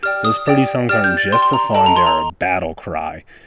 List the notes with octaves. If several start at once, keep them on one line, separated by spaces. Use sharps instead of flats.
G4 D5 G5 F6
D#6
G4 D5 G5
G4 D5 G5 F6
G6
A6
G4 D5 G5 C6
C6
A#5
A4 D#5 G5 A5
A#5
C6
A#5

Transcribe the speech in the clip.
Those pretty songs aren't just for fun, they are a battle cry.